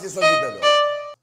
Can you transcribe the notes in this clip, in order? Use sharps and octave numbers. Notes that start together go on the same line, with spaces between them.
D#5
D5